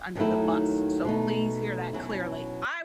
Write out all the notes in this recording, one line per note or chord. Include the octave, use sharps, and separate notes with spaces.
D#2 D#3 F#3 A3 E4
B2 A3 D#4
B2 F#3 C#4 E4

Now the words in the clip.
under the bus. So please hear that clearly. I